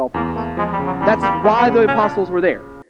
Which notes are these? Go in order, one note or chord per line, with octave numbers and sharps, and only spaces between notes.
E2 A#3
A3 A#3
F3 G#3
G3
C#3
F#3
E2 G3
G3 A#3
F3 G#3
B3
C#3
A#2 C#4
D4